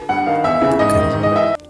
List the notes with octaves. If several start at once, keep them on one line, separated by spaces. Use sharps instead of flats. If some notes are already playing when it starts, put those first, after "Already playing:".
G2 F#5
D#3 F5
E2 E5
C#3 E3
G#2 D#5
D#3
G#2
D#5
E3 E5